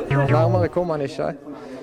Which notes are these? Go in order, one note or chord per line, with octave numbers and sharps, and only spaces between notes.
C#3
B2
A#2
G#2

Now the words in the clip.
Nærmere kom han ikke.